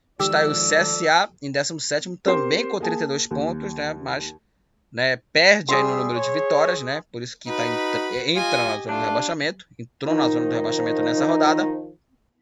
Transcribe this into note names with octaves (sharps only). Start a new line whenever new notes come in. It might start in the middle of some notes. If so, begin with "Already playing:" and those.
D#3 F3 G#3 G4 A4 D5 E6
C4 G4 A#4 C5
A#3 G#4 G#5 A5
D#2
G3 G#4 E5 C6
C#5
D#4 F#4 B4 B5
F4 G4 D#5 G#5
A3 D4 F4
D#3 F3 D#4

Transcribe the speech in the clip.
está o CSA em 17 também com 32 pontos, né? mas né, perde aí no número de vitórias, né? Por isso que tá, entra na zona do rebaixamento, entrou na zona do rebaixamento nessa rodada.